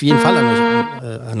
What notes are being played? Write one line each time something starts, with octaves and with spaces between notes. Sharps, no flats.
A#3